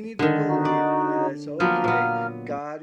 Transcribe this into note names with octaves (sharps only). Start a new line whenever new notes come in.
D3 D#3
D#4 F#4
D5
F3 F#3 A#3 B3 F6
A#2 B3